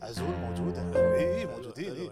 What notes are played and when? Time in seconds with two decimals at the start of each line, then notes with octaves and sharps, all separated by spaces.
0.17 F2
0.95 C5